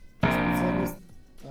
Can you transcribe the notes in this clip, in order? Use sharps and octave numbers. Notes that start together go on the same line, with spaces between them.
A#1 C3